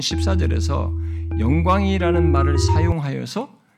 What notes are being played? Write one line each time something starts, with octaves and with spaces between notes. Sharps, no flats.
E2
E2
F4
E2
D#6
G2
A#5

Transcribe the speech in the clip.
14절에서 영광이라는 말을 사용하여서